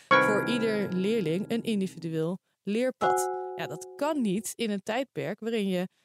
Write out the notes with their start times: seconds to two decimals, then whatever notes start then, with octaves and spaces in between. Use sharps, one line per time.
0.11 C2 D#3 B4 C5 C#6 F6 G#6 D7
3.01 F#4 C5 F#5 G#5 E6